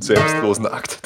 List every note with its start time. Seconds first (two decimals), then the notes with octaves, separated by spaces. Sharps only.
0.16 D#3